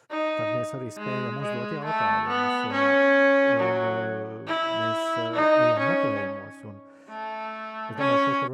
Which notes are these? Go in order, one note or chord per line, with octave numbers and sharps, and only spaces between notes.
D#4
G#3
G#3
A3
B3
C#4
F#3
E4
D#4
C#4
A3
C#4